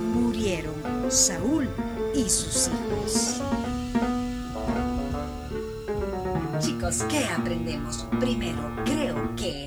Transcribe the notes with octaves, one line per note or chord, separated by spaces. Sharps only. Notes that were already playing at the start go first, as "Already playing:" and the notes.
Already playing: F3
B3
C4
A#3
A3
A3
C4
B3
A#3
A3
G#3
A3
A#3
B3
C#4
A#3
B3
A#3
B3
A#3
B3
A3
G#3
G3
F#3
F#3
E3
D3
D#3
A#2
A2
A#2
A#2
A2
A#2
A2
A#2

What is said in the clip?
murieron Saúl y sus hijos. Chicos, ¿qué aprendemos? Primero, creo que